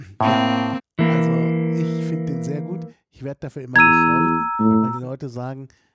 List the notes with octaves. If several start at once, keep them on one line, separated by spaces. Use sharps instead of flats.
A2 A#3 C4
E3 A#3
E2 A#5 E6 G#6 D#7
A2